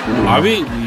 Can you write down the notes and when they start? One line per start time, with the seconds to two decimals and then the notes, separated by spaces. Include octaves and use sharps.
0.07 A2
0.12 B2
0.17 A2
0.22 G2